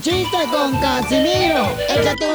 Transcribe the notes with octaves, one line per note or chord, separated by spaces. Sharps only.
B5
C5
A5
D#5
G5
B4
D5
A#4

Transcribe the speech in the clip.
chiste con Casimiro. Échate